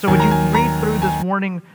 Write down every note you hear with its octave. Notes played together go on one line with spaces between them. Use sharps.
D#2 D#3 F#3 G#5
A#5
G#5
A#5
G#5